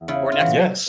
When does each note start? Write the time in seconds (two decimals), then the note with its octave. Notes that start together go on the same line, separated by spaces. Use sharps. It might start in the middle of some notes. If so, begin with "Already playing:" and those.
Already playing: E2
0.08 C#3 E4
0.32 F4
0.41 E3 F#4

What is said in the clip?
or next Yes.